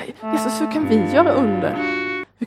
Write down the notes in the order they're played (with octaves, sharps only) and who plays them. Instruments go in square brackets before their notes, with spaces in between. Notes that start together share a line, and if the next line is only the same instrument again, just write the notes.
[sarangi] A3
[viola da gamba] G2 [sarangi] F4
[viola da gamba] F#4